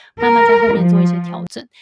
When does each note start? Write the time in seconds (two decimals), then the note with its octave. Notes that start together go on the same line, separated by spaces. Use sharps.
0.21 A#4
0.78 F3